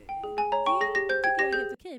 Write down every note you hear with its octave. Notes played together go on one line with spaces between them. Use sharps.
G5
G#4
G#4 G#5
C#5 A#5
G5 C#6
G#4 A#6
G4 A#6
C5 G6
G5 G#6
G4 A#6
G#4 G6